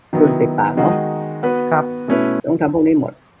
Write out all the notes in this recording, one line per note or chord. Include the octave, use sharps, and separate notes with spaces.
D#3 F#3 B3 E4
D#3 G#3 D#4 F#4
B3 F#4 B4
B2 A3 C#4 E4 B4